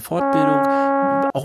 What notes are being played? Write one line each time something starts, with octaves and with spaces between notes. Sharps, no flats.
C#4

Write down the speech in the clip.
Fortbildung, auch